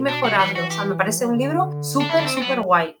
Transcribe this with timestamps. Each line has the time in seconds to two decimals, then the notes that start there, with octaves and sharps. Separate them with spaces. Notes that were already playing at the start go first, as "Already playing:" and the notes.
Already playing: B2
0.08 D4
0.24 C3 F#3
0.39 E3 G3
0.55 F#4
0.70 G4
1.17 F#3
1.33 D3
2.00 D4
2.09 D3 E4
2.19 D4
2.26 C4
2.37 C4
2.41 F#3 B3